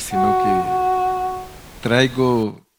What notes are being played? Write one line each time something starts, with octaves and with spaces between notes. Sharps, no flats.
F#4
F#4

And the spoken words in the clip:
sino que traigo